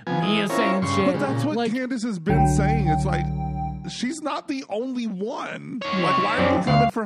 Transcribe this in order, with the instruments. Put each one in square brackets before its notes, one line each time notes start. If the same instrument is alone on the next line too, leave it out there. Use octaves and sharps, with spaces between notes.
[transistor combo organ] F3 B3 G#5
E3 G#3 D#6
C4 C#4 E4 F4 A#4 C#5
G2 C#3 C6 C#6
C#3 G3 G#3
A#2 C#3
[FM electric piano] C2 D3 F#3 G5
[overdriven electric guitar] D#3 C#5
[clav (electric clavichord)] F#2 C4 D5
[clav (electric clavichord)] D2 F#5 [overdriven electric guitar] F5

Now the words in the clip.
Mia saying shit. But that's what like, Candiace has been saying. It's like she's not the only one. Yeah. Like, why are you coming for